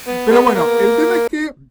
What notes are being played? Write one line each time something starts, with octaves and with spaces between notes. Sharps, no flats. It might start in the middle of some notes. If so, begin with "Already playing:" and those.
B3
G#3 B3
A#3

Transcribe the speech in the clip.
Pero bueno, el tema es que